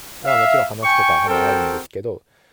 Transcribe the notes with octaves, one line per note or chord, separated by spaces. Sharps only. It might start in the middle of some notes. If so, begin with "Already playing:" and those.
E5 F5
G5 G#5 C#6
C4 F#4 A4 A#4 G5